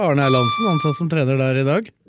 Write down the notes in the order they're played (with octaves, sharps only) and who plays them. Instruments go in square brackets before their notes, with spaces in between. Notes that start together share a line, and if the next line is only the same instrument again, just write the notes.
[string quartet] D6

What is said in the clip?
Arne Erlandsen, ansatt som trener der i dag.